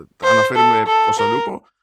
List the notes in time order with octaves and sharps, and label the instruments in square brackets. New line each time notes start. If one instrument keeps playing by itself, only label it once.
[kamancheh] C5
A4
A4
A#4